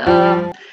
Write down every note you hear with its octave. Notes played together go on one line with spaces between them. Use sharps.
F3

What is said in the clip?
Ähm,